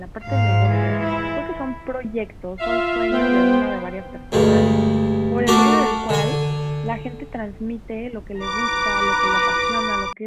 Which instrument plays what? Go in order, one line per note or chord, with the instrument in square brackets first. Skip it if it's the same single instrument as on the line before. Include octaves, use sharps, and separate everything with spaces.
[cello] G#2 F5
E3 G#3
E4
[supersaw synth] F4 E5 F5
B3 C5 G5
[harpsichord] D2 G2 G#3
A3 D4 F#4 A#4 D6
D3 G#5
[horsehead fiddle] B4 A#5 [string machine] D6